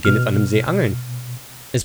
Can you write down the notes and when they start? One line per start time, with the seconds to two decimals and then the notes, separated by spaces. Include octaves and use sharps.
0.05 B2 F6